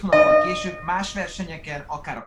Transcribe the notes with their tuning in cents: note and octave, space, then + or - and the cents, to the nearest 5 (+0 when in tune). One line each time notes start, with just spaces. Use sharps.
D#5 -30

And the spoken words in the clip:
hónappal később más versenyeken, akár a